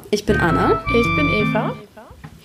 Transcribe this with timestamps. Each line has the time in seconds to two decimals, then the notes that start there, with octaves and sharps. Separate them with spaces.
0.29 D2 A#2 D#4
0.48 G#1 C#3 E5
0.87 A#1 C#4 D6
1.05 F#1 E3
1.40 D#3 A3 C4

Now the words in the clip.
Ich bin Anna. Ich bin Eva.